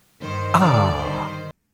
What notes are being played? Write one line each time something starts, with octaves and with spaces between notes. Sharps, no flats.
G2 D#3 C5
G2 D3 D5
G2 D#3 C5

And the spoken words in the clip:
Ah,